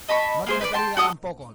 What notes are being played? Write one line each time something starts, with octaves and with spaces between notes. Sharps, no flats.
D#5 A5 B5 C#6
A#3 G#4 C5
B4 C5 D5
G5 A5 C6
F#4 A4 D#6 F#6